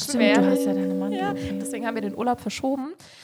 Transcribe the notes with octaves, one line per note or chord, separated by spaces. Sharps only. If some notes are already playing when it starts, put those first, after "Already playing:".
C#4 B4 D5